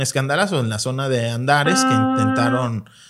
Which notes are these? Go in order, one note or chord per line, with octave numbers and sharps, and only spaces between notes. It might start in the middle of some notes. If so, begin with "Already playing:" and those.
C4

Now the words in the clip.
escandalazo en la zona de Andares, que intentaron